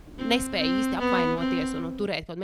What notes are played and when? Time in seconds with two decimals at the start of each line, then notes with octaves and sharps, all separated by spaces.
0.18 C4
0.58 C4
0.99 B3
1.39 C4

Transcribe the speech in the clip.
nespēju īsti apvainoties un, un turēt kaut ko.